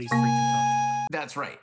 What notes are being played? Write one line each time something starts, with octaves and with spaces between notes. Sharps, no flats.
C3 A#3 G#5